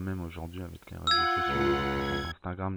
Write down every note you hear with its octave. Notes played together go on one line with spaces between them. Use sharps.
F4 F#5 E6 G#6
C#2
G#6